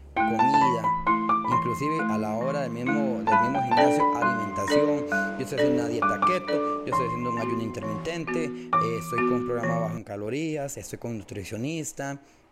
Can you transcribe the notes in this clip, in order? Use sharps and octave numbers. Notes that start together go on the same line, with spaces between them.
A3 E4 G5
A5
A5
E3 B5
B5
A3 E4 C6
D6
B5
E3 C6
A3 E4
E3
A3 E4
A5
G3 B5
G5
A5
D4 A4 D5 G5
B5
G3 C6
D4 A4 D5
G3
D4 A4 D5
G3 D6
D6
D4 A4 D5
E3 C6
B3 F#4
E3
B3 F#4
E3 D6
B3 F#4
E3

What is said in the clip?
comida, inclusive a la hora del mismo, del mismo gimnasio, alimentación. Yo estoy haciendo una dieta keto, yo estoy haciendo un ayuno intermitente, eh, estoy con un programa bajo en calorías, estoy con un nutricionista.